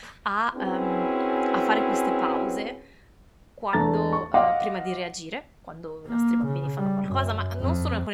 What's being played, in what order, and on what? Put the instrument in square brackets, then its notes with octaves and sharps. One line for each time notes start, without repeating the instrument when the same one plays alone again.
[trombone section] C4 C#4 E4 F#4 G#4 B4
[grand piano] E2 A3 D4 A#5 A6
C#6
D#5 F5 F#5 C6 D6
[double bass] A#3
C#3
G3
F#2
F2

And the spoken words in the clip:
a, um, a fare queste pause quando, uh, prima di reagire, quando i nostri bambini fanno qualcosa, ma non solo con